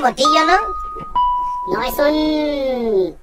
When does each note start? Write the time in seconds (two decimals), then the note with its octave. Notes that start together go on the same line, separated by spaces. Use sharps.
0.25 D#6
1.15 B5